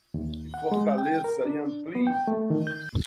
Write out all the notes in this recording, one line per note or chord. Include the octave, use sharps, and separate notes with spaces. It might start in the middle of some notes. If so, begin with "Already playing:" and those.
D#2
F#5
G#3
G5
A#4
D4
B3
G5
A3
D#3
G6